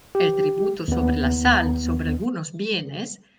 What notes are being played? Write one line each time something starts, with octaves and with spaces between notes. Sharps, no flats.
G4
D#2 B3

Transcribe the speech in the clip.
el tributo sobre la sal, sobre algunos bienes,